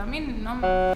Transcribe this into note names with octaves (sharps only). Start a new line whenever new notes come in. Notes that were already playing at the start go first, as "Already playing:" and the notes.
F#3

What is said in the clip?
a mí no